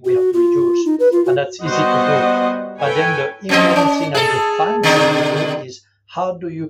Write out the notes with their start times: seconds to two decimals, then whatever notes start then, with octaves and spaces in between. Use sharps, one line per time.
0.05 F#4
0.33 F4
0.85 D#4
1.00 B4
1.12 F4
1.25 F#4
1.63 G3 B3 F#4 C5 D#5 F#5
2.80 A4 B4 C#5 G5 G#5
3.49 F2 C4 D#5
3.76 C#4
4.14 G#4 A4
4.83 B2 D3 D#3